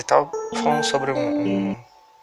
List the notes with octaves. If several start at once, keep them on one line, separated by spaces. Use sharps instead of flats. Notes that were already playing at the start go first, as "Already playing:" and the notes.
A4
A#3
G5
D4
G3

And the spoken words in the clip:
e tal, falando sobre um, um,